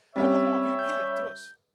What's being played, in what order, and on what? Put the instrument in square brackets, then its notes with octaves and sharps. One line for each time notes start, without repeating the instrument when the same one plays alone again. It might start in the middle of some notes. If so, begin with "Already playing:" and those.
[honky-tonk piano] G3 C#4 G4 [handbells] C4 [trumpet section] C#5 E5
[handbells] G6